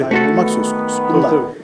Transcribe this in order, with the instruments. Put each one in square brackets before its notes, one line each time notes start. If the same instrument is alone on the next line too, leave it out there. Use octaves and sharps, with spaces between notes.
[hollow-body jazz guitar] A3 F#4 A4
[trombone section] D#3 B3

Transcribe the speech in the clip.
sahip olmak söz konusu. Tabii, Bunlar tabii.